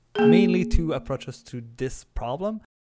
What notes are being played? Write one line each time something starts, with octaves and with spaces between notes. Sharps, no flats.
A#3 G#4